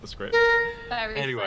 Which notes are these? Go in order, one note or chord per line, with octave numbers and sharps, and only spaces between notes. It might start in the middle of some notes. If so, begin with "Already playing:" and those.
A#4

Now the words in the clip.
the script. Very Anyway.